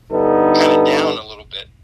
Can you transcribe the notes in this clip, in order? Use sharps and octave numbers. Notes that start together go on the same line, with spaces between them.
G2 D3 B3 D#4 A4